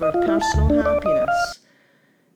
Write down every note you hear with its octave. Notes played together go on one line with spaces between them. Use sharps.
D#5
F4
E4
A5
D2
D4
D5
D#5
F5